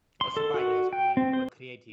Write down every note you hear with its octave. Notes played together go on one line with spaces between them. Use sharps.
C6
A4
F#4
G5
C4
C5